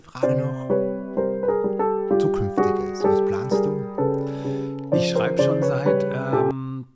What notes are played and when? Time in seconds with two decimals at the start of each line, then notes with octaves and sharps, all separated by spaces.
0.23 C3 C5 D5
0.70 G3 B4 C#5
1.17 G3 A#4 C5
1.43 B4
1.48 G#4 A#4
1.64 G3
1.79 G4 A4
2.10 G3 F4 G4
2.57 G3 F#4 G#4
3.00 G#4
3.04 G3 G4 A4
3.51 G3 G#4 A#4
3.98 C#3 A4 B4
4.45 C#3
4.92 F3 C5 D5
5.15 A#4 C5
5.39 C#3 C5 D5
5.62 B4 C#5
5.86 G3 B4 C#5
6.32 A#2 G4 A4